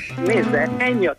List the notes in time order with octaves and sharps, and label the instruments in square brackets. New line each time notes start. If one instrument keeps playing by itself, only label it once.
[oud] C3
[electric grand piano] C4
[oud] B2 [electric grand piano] B3
[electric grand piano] A3
[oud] B2 [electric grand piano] B3
[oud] B2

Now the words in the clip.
nézze, ennyi a